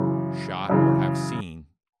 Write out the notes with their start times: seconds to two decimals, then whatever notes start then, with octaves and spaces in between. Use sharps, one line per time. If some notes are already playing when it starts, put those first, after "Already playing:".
Already playing: F#2 C#3 E3
0.70 F#2 C#3 E3